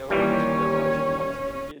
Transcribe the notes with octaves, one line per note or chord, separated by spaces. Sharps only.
D#2 A#2 E3 G3 C#4 C#5